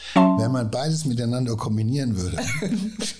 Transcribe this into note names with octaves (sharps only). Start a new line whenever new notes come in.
F#3 C#4 E5 A5 C6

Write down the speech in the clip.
Wenn man beides miteinander kombinieren würde,